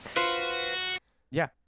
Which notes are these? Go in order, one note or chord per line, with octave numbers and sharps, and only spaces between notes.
F4 F#4 B4 C5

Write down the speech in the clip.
Yeah.